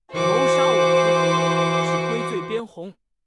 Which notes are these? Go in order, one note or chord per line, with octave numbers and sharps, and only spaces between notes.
E3 F#4 C5 D6